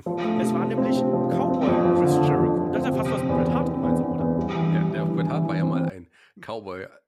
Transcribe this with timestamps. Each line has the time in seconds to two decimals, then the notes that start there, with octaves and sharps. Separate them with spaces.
0.06 F3
0.24 A3
0.42 C3
0.60 F3
0.78 C4
0.96 C3
1.13 F3
1.32 F3
1.50 C4
1.67 F2
1.85 F3
2.03 D3
2.21 D3
2.39 F2
2.57 F3
2.75 C4
2.93 C3
3.11 C4
3.29 E2
3.47 E2
3.65 C4
3.83 E2
4.01 E2
4.19 E2
4.37 G3
4.55 E3
4.73 G3
4.90 E3
5.09 E3
5.27 E3
5.45 E3
5.62 C4